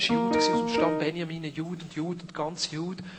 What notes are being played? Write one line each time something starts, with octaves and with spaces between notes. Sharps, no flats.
A#3
D#4 A#4
A#3
D#4 A#4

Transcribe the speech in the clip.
Jude aus dem Stamm Benjamin, Jude und Jude und ganz Jude.